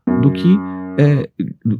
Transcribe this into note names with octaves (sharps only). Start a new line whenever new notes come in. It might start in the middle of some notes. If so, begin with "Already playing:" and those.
F#2